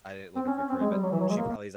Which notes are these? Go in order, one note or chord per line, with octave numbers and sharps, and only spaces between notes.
C4
C#4
C#4
C4
G#3
G3
F#3
E3
F#3
G#3
A#3